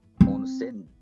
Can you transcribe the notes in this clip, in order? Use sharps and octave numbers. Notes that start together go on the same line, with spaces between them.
C4